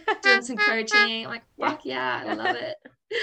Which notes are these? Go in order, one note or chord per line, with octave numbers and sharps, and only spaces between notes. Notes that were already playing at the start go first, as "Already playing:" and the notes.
G4
G#4
G#4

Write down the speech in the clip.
doing some coaching like fuck yeah i love it.